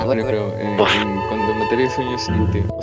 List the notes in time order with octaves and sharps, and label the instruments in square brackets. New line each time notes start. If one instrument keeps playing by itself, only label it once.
[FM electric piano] A4
[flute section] G#4 A5 B5
[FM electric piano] F2 G#2 F3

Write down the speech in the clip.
Ah, bueno, pero en, Uf. en cuanto a materia de sueños, sí, tío. O